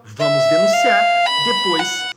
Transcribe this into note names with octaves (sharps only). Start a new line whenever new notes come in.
E5
F5
B5
F#5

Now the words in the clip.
vamos denunciar, depois